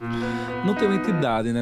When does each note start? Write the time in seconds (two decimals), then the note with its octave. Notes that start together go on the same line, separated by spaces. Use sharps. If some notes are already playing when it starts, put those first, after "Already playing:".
Already playing: A#2
0.21 B3
0.48 B3
0.76 D#4
1.04 F3